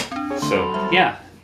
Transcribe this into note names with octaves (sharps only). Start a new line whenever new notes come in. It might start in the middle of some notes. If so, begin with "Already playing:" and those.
C4 D4
G#4 C#5
D3 A3 C6
F#3 A4 B5 F7
G3 E5 B5 F6
A6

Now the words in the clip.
so yeah,